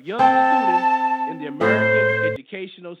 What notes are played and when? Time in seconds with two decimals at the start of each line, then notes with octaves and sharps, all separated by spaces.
0.19 C4 A5
1.61 A2 C5